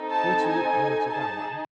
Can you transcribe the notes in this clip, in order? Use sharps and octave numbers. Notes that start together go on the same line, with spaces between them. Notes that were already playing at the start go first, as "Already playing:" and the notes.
Already playing: C4 D#4 A4
A5
G#5
D#4 G#4 A5